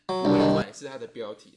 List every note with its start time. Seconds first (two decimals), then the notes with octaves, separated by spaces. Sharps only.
0.09 F#3
0.25 C2 D4
0.40 D#3